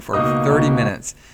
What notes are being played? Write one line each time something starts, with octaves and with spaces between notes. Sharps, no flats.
C#2 B2 A#3 D#4 D#5 D#6
C#2 B2 A#3 D#4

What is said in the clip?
for 30 minutes,